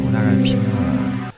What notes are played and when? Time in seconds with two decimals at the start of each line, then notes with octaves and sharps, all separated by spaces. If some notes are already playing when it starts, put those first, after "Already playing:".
Already playing: B2 G3 C4
0.17 B3
0.47 C4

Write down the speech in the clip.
我大概拼了